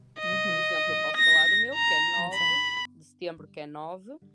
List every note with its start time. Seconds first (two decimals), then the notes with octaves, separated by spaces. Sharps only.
0.20 D#5
1.16 A#6
1.74 A#5
2.34 B5